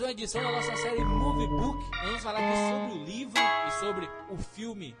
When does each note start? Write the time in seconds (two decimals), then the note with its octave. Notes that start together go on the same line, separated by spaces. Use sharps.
0.36 D3 A#4 B5 C#6
0.98 F1 D3 B5
1.93 F5 D6 A#6
2.36 G#3 A5 C6
3.36 E4 G#4 C#6